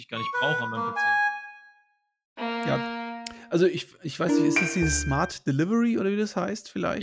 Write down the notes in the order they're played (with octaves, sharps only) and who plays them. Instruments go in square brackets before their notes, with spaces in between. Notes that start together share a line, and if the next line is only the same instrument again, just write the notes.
[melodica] C#6
B4
A#3
G#5
[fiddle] A#3
[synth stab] D4 A#4 [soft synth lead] E4
[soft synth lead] G6 [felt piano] D7
[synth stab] D2